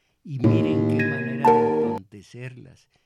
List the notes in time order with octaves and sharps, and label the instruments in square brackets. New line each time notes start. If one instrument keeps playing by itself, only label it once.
[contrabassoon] D#2 [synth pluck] A2
[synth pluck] G#6 A#6 D#7
[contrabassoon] D#2 [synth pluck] A#4 F#5 A5
[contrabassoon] A#2